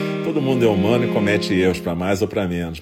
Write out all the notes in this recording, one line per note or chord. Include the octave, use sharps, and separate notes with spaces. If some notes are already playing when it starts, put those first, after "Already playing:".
Already playing: D#3 G3
F3 G#3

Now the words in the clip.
Todo mundo é humano e comete erros para mais ou para menos.